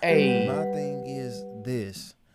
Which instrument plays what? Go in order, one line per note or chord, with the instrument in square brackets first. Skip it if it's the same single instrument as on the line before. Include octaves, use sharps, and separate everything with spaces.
[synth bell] G3 G4 B4 F#5